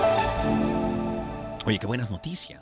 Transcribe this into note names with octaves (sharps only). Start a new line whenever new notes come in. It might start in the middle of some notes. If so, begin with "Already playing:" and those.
Already playing: D5
G2 D3 F3 A3 C4